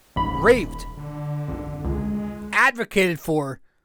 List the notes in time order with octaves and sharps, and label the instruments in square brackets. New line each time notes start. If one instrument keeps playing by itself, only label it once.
[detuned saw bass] D#1 [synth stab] A1 G#2 B5
[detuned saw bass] D3
[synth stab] G#1 F2
[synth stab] C#2 [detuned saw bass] G#3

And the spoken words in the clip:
raved, advocated for